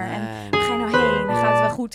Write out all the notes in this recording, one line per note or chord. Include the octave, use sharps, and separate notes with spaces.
G#4
D#2 B4 C5
A#2 D5 A5